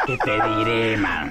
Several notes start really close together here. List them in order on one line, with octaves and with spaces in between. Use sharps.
B4 E5 C#4 A4 D#4